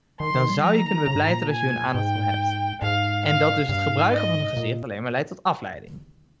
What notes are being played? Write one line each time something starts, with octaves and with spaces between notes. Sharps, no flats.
D#3 C6
D#3
G3
F3 A#5
D#3
C#3
G2
G#2
A#2
G#5
G#2 G5
G#2 F5
F5
G2 F5
G#2
D#5
A#2